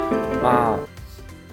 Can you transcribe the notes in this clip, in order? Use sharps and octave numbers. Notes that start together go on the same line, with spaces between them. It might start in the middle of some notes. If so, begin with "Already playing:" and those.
Already playing: E4 G4
A3 C4
C4
D4
A3 C4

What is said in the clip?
ま